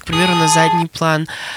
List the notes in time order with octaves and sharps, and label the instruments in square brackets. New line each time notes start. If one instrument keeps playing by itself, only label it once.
[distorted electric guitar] G#4 [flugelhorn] A5 [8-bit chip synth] D#6